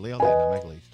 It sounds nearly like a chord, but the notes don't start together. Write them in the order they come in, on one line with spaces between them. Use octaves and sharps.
G#5 B4 D#5